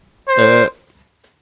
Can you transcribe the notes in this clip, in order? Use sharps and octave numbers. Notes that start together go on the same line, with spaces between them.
C5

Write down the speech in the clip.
Äh,